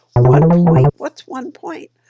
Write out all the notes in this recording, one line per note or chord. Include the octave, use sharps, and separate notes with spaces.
B2
C3
D3
E3
F3
E3
C3
D3